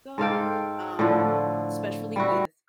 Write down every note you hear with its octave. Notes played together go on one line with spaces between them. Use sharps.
G#2 A4 F5 G5
A2 D3 F3
G3 E4 F#4